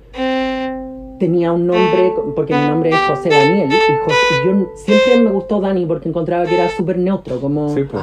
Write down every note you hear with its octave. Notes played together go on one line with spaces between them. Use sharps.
C4
A3
B3
G4
A4
A4
B4
C5
A4